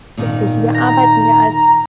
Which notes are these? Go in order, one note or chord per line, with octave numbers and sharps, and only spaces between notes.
A#2 D#3
A#5